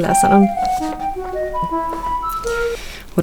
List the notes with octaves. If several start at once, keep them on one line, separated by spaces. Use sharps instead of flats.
G5
F5
F#5
D#4
G5
F#4
D#5
B5
E4
B5
E6
A#4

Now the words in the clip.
läsa den? Och